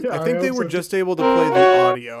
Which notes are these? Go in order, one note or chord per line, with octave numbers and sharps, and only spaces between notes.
C4 A#4
F#4 C#5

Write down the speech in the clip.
Yeah, I I think they were so. just able to play the audio.